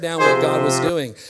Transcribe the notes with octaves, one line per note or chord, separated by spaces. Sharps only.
C3 F3 G#4 C5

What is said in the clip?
down what God was doing.